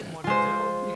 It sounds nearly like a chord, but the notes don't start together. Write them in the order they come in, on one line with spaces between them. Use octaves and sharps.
F4 G#3 C5